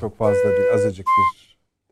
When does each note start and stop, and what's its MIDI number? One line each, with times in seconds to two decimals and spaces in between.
0.24 0.87 71
1.07 1.28 84